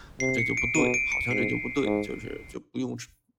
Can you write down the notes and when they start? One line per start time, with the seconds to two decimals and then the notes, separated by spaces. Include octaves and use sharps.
0.20 C3 C7
0.38 C#7
0.57 D7
0.75 B2 D#7
0.94 D7
1.12 C#7
1.30 G#2 C7
1.85 G#2